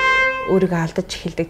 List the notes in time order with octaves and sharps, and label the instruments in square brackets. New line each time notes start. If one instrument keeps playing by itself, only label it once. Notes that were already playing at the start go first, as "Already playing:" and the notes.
Already playing: [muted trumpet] C5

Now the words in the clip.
өөрийгөө алдаж эхэлдэг.